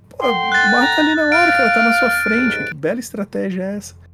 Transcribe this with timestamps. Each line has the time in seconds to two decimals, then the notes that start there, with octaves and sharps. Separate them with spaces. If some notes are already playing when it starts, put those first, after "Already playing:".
0.20 A4 F#5 G5 C6
0.52 F#6 A6
0.80 A#5
1.32 F5 F6 D7
2.33 A1 G#2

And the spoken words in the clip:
Pô, mata ali na hora, cara, tá na sua frente. Que bela estratégia é essa?